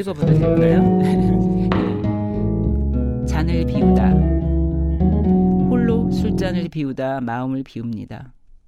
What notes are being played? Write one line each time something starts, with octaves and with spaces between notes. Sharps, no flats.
E3
A1 D#3
E3
A1 E3
F#3
G#2
A1
A1
G#2
G#2 G#3
A1
C#2
B2
C#2
B2
G#3
C#2 F#3
F#3
C#2 D#3
E3
C#2 E3
C#2
D#2 F#3
G#3
E1 F#3
C#3
E1
E1